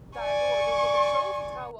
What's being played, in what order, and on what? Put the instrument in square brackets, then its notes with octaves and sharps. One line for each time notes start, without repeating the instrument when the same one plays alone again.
[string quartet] D5 G#5 [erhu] C#6